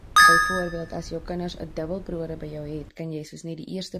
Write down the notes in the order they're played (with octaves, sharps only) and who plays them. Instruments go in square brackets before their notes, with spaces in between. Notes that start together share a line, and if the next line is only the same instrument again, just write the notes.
[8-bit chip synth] D#6 G#6 A6